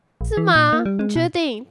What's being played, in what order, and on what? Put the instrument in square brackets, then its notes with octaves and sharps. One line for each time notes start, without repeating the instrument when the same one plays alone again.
[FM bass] A#1
E3
A#2
A#3
G3
G#3
B2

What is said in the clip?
是吗？你确定？